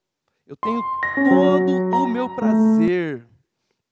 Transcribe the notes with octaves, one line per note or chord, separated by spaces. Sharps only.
C6
A#6
C#4
F#3
A#5
A3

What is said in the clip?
Eu tenho todo o meu prazer.